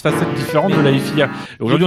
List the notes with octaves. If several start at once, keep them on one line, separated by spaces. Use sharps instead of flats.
F#2 A#2 D3 E3
B4
A#2 C#3 G3 A3 D#4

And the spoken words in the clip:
facettes différentes Mais- de la FIA. Aujourd'hui